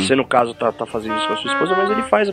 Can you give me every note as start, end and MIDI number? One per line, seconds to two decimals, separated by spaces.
1.09 1.36 63
1.46 1.62 61
1.68 1.87 66
1.88 2.03 60